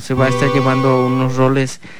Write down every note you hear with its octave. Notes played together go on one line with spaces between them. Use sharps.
B2 G4 B4 C#6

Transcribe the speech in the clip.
se va a estar llevando unos roles